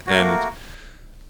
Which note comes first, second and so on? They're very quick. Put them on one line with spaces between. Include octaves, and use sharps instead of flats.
F#4 A#4 A3 A#3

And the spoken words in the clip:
And